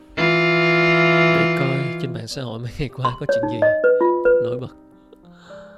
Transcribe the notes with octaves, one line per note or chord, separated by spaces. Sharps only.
E3 F4
C6
C#5
D#4
D#5
B4
F4
B4